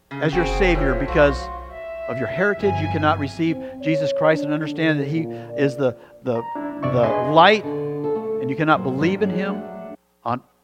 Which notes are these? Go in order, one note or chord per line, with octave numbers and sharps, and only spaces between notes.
C#3
F1 C4 F#4 G#4 C5 G5 G#5
A2 F4 C5 C#5
B1 F#4 F5 C6 C#6
E5
G1 F2 G#5
C4
C#5
D4
D3
A#2
D5
A#5
D4 E4
F2 C3 D5 E5 C#6
D4 G#4 B4 D#5 G#5 C6
D3
A4
A3
A#2 F#3 C5
F3 G3 A#3 D4
F#3 G#3 F#4 G#4
A3 D4 F#5